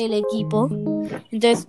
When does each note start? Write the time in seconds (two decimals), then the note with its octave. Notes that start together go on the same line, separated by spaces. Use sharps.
0.09 G#4
0.24 C5
0.39 D#3
0.56 D#3
0.71 G#3
0.86 D#4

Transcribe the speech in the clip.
del equipo, entonces